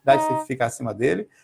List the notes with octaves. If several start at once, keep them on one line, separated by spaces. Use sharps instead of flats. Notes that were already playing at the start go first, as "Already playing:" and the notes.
D#4